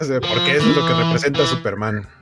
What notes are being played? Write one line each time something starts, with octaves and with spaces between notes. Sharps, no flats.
F3
E3
E3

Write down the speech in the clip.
Porque eso es lo que representa a Superman.